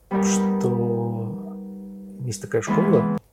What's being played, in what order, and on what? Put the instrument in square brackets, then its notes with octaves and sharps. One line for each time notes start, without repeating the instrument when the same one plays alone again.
[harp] G3 B3 D#4 G4 A#4
E3 G#3 B3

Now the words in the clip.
что есть такая школа,